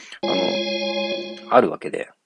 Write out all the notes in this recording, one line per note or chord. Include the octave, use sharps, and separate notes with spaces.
G#3 F4 C#5 G#5